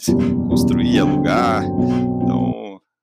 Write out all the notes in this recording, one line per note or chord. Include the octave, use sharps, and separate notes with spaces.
F#1 E2 B2 G3
F#1 E2 B2 G3
G1 G2 D3 F#3 C4
G1 G2 D3 F#3 C4
B1 B2 F#3 C4
B1 B2 F#3 C4